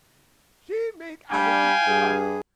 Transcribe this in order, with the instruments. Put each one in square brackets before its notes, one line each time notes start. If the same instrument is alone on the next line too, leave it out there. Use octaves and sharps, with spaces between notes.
[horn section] G3 D4 B5 [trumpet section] F5 G5 G#5
[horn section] G2 G#4